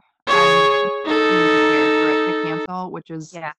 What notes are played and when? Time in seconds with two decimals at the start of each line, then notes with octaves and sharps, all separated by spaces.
0.27 G#4 C#5
1.06 D#4 A4